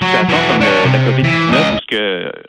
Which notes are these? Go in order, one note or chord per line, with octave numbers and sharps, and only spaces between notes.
F#3
E3 F#4
D4 C#5
C3
E3
C#2 D#5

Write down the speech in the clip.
situation comme le, la COVID-19, où ce que